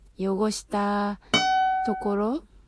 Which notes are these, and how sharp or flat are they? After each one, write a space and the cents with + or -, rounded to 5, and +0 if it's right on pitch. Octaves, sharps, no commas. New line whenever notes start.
F#5 +35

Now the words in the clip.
汚したところ、